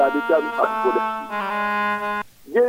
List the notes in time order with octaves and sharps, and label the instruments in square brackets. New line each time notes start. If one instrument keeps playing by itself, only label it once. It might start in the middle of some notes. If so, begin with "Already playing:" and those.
Already playing: [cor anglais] A#3
A#3
A3
G#3
G3
G#3
G#3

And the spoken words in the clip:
la deka nou pa pou konek. Gen